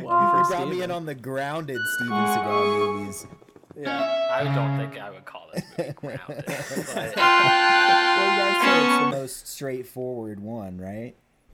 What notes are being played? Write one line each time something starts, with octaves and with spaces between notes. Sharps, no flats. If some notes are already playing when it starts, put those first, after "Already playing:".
F4
F#6
G#3 F#5 C#6
G#4 E5 C#6
C#4
E5
C#3
F4 G5 A5 F#6
B3 C#4 A5 C#6